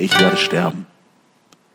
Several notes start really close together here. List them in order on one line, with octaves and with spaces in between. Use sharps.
F#5 G4 D5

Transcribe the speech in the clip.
Ich werde sterben.